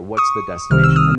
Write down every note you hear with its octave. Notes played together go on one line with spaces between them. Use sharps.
C#6 D#6
C2 C3 D#3 G3 C4 F6
E6
D#6 F6